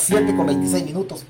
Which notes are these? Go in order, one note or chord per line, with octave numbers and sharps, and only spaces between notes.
F#2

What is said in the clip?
7 con 26 minutos.